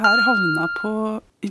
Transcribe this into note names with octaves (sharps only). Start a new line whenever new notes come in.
F6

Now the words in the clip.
her havna på, i